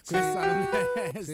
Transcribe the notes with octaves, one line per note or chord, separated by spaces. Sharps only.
F#4
G4
B4